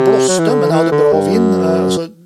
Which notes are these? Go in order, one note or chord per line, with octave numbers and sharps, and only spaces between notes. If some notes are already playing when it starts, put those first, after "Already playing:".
Already playing: C3
F#3
E3
D3
E3
D3
G2
F#2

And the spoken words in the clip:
blåste men jag hade bra vind. eh, Så